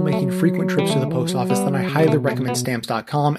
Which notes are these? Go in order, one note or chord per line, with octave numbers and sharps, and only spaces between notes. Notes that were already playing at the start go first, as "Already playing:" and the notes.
Already playing: F#3
A3
E3 G3
D3 A3
E3
F#3
G3 B3
F#3
C#3
G3
B2 A3
A3
B3